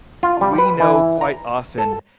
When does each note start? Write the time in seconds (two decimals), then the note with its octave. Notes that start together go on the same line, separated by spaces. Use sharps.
0.23 F4
0.41 G3
0.58 B4
0.80 E3
1.21 A#5
1.78 A4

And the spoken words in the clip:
we know quite often